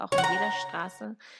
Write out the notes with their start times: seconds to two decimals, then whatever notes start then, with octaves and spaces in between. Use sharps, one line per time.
0.12 C#5
0.18 F#5
0.24 A#5